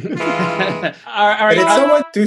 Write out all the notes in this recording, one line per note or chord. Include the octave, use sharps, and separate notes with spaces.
G2 E3 G#3 F4
E4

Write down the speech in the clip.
right. All And did uh, someone do